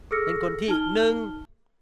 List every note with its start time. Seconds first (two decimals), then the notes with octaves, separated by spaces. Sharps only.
0.11 G#4 A4 E6 F6 A#6 C#7
0.68 D#4 A5 F6 G7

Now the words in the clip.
เป็นคนที่หนึ่ง